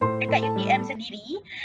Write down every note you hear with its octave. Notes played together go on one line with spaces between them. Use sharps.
A2 C5 C6
A2
A4 A5
G3